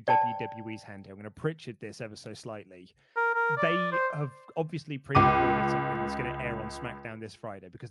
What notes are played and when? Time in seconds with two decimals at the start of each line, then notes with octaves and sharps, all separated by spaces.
0.08 D5 G5 A5
3.17 A#4
3.35 A#4
3.57 D5
3.92 C5
5.15 C#2 D6 D#7